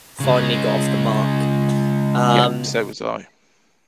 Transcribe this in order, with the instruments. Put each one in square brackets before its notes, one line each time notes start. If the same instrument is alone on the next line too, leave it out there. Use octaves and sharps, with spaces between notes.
[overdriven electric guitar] C#3 G#3